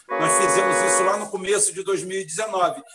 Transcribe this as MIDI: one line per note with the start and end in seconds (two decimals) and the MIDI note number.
0.10 1.29 58
0.10 1.29 61
0.10 1.29 66
0.10 1.29 68
0.10 1.29 71
0.10 1.29 73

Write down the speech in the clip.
nós fizemos isso lá no começo de 2019.